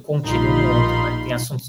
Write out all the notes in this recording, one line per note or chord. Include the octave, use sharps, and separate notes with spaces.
A#1 G3 D#4 F4 B5 C6